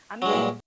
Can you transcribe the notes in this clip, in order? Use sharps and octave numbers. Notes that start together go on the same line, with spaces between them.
G2 A#2 F#3 G#3